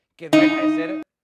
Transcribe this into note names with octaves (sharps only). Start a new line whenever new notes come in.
D#4